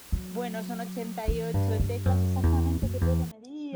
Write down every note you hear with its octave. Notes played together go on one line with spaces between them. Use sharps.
F#3
E3
G2
G2
F#2
E2
F#2
E2